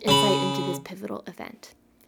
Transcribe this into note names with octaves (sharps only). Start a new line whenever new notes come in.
C#3 B5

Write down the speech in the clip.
insight into this pivotal event.